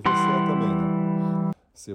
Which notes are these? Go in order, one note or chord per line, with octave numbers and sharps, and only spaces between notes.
E3 G3 F#5 C6